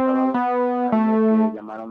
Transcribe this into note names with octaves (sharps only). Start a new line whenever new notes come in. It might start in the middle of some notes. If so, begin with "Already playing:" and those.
Already playing: C4
B3
A3